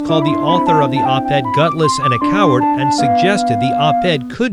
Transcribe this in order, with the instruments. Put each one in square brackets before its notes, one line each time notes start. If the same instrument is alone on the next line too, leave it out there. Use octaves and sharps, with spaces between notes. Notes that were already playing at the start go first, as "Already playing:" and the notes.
Already playing: [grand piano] D4
[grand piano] E4 [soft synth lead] D6
[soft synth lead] B5
[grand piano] D4 [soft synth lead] C6
[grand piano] C4 [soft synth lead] B5
[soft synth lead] A5
A5
G5
G5
B5
D6
C6
D6
[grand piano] D4 [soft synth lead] C6
[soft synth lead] C6
A5
A5
[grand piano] B3 [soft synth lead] F5